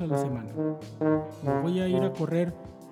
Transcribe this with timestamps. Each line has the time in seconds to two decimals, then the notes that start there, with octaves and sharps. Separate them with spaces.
0.10 C#3
0.56 D#3
1.01 D#3
1.46 C#3
1.91 C3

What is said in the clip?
a la semana, o voy a ir a correr